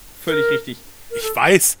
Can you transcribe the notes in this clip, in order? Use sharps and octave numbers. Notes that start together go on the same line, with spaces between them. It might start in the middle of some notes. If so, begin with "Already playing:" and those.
A#4
A#4
A4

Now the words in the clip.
Völlig richtig. Ich weiß.